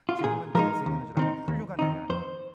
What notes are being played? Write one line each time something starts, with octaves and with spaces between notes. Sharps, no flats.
F4
F4
A#2 G#4
F3 G#3 D#4 A#4
D#2
D#3 C4 D#4
D#2
D#3 C4 D#4
F2 C5